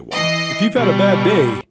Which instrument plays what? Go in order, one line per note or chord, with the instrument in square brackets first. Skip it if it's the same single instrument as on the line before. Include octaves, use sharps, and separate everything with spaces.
[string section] E3 D#5 C7
B2 G3